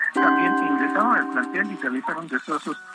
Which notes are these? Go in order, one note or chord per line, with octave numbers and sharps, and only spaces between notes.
C#4 D#4 G4 F#5 C6 G6